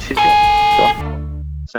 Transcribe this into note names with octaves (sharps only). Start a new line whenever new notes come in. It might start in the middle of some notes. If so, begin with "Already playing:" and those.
A4 G#5